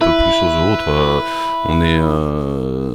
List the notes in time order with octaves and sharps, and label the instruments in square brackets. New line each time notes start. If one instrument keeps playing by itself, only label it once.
[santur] E4 [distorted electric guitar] B4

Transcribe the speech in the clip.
peu plus aux autres. On est